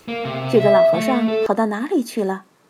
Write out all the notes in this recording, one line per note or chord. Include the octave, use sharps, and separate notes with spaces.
A#3
C3
E5
A3
A4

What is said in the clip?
：“这个老和尚跑到哪里去了？”